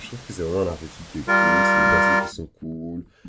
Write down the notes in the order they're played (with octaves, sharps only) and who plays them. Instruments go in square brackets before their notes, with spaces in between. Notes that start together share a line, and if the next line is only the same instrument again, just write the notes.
[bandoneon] G3 F4 A#4